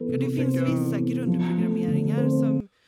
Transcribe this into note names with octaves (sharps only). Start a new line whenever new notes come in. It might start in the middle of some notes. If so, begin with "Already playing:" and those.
Already playing: E3 B3 A4 B4
C3
C3 C5
E3
B3
F3
A3
D3
C4 C5